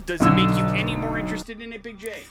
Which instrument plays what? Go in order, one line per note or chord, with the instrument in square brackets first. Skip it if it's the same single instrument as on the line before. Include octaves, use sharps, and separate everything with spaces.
[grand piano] B1 D3 E6